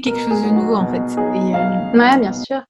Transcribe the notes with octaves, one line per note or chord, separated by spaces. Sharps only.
B2 A#4
G#4
F#3 B3 D#4
F#4
B2
F#3 B3 D#4 G#4
B2 F5
F#3 B3 D#4
B2